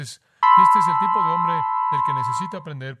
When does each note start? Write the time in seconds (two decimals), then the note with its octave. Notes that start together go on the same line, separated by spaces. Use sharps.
0.43 A5 B5 C6 E6